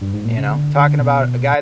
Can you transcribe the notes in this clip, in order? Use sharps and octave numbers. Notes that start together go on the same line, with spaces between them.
G2
G#2
A#2
C#3
D3
D3
B2